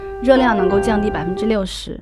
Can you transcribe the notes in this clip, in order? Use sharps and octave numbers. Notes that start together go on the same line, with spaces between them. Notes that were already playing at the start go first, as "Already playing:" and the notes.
Already playing: G4
F4 A#4
F4
G4
C2 A#2 F3 A#3 G4
G4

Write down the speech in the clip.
热量能够降低百分之六十，